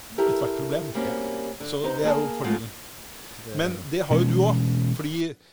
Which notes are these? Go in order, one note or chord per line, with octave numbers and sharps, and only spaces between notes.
E4 G4 A4 A#4
G3 A#3 C4 C#4 F#4
D3
C3 B3 D#4 C5
A#3 G#4 A5
F2 G#3 A3 F4 F5 F#5
B2 E3 G#3 C#4